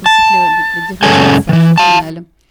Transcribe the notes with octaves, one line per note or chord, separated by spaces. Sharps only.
A5
F#2 C#3 G#3 C#4 A4 G#5
D#3 E3
F5 A5